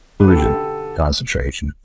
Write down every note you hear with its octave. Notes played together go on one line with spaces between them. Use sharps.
D3 B4
A4
G4
A4
D3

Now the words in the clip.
pollution concentration?